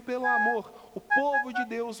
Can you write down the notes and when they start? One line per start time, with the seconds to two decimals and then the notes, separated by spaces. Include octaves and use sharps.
0.24 G#5
1.11 G#5
1.33 G#5
1.55 F#5